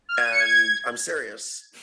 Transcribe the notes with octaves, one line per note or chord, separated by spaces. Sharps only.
F6
G#6
D#7
C#7
G#6